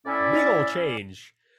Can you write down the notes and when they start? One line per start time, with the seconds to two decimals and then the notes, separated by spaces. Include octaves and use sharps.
0.06 A2 C#4 E4 D5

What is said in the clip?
big old change